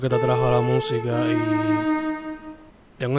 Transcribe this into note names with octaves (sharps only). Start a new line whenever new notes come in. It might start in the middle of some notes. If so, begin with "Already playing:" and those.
A4
D#4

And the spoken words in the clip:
que te atrajo a la música? Y tengo